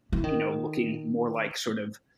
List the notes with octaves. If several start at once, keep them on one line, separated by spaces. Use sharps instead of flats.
E3
D#3